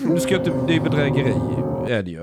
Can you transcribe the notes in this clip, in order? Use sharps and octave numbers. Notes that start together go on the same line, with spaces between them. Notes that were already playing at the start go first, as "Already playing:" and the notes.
C3 C5
E1
C3
E1
D2
C3
E1
E1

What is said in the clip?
du ska inte, det är bedrägeri är det ju.